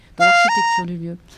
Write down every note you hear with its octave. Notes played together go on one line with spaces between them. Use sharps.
F5
A#5